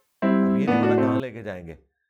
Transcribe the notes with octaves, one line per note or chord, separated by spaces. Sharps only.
G3 C4 E4
A2 B3 D4
D4 F#4
A3 C4